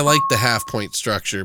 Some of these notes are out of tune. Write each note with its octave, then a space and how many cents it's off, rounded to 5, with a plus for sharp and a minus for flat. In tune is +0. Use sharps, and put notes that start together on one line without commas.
C#6 -30